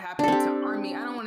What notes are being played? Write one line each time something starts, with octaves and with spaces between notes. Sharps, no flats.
C4 D4 G4 A4